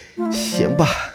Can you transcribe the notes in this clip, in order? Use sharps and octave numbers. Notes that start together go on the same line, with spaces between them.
A3 F4
E4
D5
F3 D5